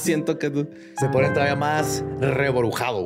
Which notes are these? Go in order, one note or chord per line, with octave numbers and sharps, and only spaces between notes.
G3 E4 C5
C#3 G#5
G2 A#2 F3 C5
E2 D3 G4
B4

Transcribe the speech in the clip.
siento que... se pone todavía más reborujado.